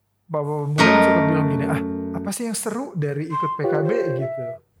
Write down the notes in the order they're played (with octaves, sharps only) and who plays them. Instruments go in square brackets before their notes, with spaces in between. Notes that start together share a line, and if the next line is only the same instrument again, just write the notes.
[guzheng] F#2 A3 A#4 D#5
[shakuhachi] C6
[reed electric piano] F4 G4 C#5 [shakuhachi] B4
[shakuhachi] C5
E5